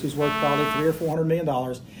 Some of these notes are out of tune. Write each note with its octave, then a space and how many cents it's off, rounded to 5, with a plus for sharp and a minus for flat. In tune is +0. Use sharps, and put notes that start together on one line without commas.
A3 -5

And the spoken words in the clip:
who's worth probably three or four hundred million dollars,